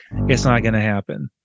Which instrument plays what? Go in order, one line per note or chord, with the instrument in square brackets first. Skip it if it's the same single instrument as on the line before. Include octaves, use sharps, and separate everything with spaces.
[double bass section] G1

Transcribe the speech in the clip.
it's not going to happen.